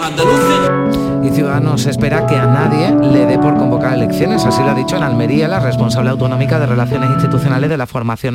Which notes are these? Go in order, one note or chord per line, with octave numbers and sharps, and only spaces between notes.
C#3 B4
A4
F#3 B4
C#3 C#5
A3
C#3
F#3
B2
A3
A3
G#4
B2 A4
B2 G#4
G#4
A3 F#4
D3 D4
F#3 D4
D3 F#4
A3
D3
F#3
D3 F#4
E4
A3 F#4
A3
D3
D3
A3
B2
A3
A3
B2
B2
A3
C#3 A4
E3
C#3